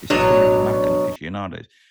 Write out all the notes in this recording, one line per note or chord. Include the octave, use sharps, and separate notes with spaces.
A1 B2 F#3 D4 C#5